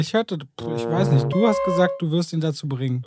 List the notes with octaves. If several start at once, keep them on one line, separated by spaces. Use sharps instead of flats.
A#2
C#3
C#5 C6